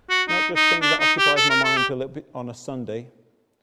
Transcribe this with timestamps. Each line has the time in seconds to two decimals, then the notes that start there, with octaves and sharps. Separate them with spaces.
0.10 F#4
0.28 D#4
0.55 D#4
0.82 D4
1.00 D#4
1.18 G4
1.36 A4
1.50 A#4
1.64 A4
1.76 G4